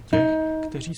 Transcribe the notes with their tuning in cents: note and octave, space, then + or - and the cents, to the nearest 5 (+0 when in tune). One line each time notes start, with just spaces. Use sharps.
D#4 +25